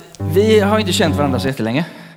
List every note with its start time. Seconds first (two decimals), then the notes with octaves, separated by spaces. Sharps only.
0.20 G2
1.05 F#2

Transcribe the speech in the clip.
vi har inte känt varandra så jättelänge.